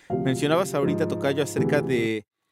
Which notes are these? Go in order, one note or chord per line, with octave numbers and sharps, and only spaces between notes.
D2 C3 F3 F5
G#2 F3
D2 C3 E3 G#4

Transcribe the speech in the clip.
Mencionabas ahorita, Tocayo, acerca de